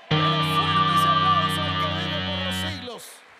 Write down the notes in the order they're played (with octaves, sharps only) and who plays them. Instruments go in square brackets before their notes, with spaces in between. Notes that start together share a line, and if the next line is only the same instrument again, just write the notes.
[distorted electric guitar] F#2 [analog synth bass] D#3 [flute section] D6